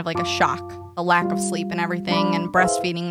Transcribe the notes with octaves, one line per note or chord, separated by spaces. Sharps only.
F#2 F4 A5 D6
G3 F4
G3 D4 B5 D6
E4 G#4 B4 C5 E5 F5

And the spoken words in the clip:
of like a shock, the lack of sleep and everything. And breastfeeding